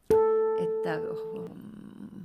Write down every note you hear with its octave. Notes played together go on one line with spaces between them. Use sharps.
A4